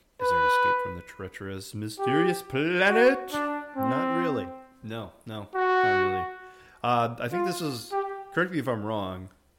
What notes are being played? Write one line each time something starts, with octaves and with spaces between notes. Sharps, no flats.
B4
G4
F#4
D4
C4
F#4
F4
G4